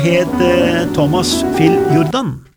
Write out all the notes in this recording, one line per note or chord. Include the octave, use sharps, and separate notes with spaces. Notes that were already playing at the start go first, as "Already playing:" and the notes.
Already playing: C#4
E3
E2
B3
B2 C#4
A#2 D4
F#3
E2
B2
F#2 E4
D3 F#4
G4
A#2 G4
F#4
F#3
E4